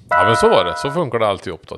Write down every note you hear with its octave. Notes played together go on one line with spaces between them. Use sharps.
D#5 F5 B5 E6 F#6 B6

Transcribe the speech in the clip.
Ja men så var det, så funkar det alltihop då.